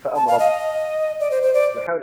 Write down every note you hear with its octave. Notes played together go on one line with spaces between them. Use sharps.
A5
F5
D#5
D5
C5
C5
D5